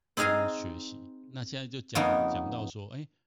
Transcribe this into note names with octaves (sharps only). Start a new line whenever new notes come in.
C4 D#4 G#4 F5 G#5 A#5
F2 C#3 A#3 B3 D#4